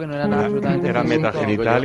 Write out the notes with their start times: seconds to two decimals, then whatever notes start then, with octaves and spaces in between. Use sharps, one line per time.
0.24 G#3
0.69 F3
1.04 D#3